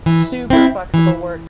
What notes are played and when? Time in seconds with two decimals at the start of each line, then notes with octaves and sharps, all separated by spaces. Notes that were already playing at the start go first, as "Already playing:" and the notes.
0.06 E3
0.50 C4 E4
0.94 E3